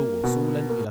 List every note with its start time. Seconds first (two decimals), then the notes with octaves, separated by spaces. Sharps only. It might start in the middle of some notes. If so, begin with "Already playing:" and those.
Already playing: A#3
0.24 B2
0.69 A#3